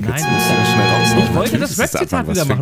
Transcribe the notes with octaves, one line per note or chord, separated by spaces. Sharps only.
A#2 F3 A3 F#4 A#4 G#5